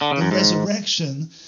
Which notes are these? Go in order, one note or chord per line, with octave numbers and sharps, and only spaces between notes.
D3
C#3
F#2
G#2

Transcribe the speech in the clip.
the resurrection